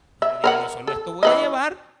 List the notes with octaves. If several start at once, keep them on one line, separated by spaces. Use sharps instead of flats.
E5
A#4 C5 F#5
A4
E3 B4 D#5